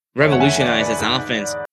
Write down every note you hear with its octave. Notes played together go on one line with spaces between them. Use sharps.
E2 D3 A3 C#5 E5
F#5
E5 G#5
D5 F#5
B4 D5
G#2 G#3